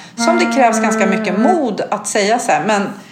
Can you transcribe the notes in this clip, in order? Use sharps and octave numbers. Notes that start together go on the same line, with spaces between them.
A#3
A3
G#3
A3